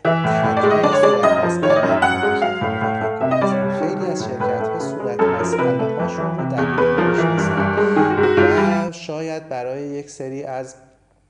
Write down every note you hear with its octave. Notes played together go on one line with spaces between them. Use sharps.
E3 E5
A2
A2
D5
G#3
D#5
D3 D5
C#5
G#3 D5
D5
F#2 D#5
D#5
F3
D#3 C#5
D5
D#5
F#2
E5
F#2 F#5
G#3
F#3 F5
A2
A2
A3
C3 E5
D#5
G3 D5
C#5
C2
D#3
F#3
A2
A2 B4
A3
C#3
G#3
F#2 A4
F3 A#4
A#4
C3 B4
A3
F2
E3
C3
E2
E2 B4
F3 A#4
E3
G2
G2
G#3
D#3 G#4
F#4
G#2
F#4
G#2 F4
G3